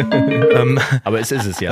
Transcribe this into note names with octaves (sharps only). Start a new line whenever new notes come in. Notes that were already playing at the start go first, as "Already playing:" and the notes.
Already playing: A3
C#4 D#5
A4
A#4
A4